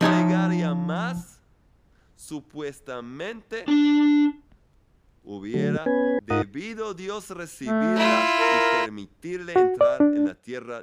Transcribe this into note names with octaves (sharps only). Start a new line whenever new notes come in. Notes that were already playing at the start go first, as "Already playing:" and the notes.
F3 D#4 C#5 E5
D4 A5
D3 F#3 A3
B3 C#4 B4 G#5
G#2 D#4 F4 A#4 F#5 D#6
A3
E4 F4
A#4
F#4
D5
D4